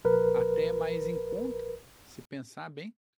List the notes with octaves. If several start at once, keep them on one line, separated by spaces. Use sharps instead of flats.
A#1 A#4 B4